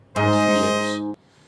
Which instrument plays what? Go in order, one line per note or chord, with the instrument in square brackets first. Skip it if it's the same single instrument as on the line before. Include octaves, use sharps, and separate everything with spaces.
[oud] G#2 [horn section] C5 D#5